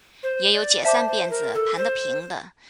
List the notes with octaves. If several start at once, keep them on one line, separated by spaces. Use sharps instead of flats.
C5
D5
C5 E5 A5 D6
C5
A#4
A4
C5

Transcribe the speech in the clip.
也有解散辫子盘得平的，